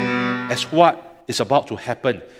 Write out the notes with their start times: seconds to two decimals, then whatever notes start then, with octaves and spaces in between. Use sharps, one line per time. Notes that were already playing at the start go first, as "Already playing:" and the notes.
Already playing: B2 G3 B3